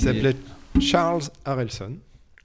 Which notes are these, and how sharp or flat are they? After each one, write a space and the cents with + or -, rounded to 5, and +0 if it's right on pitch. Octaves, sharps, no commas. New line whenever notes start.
C#4 +25
C#4 +40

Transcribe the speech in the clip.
s'appelait Charles Harrelson.